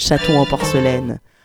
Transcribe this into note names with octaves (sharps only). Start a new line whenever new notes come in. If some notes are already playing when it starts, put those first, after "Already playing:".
E3 F#3 D4 B4 F6 A6
F2 D#3 G3 A4 A#4 C5 C#6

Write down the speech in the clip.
chatons en porcelaine.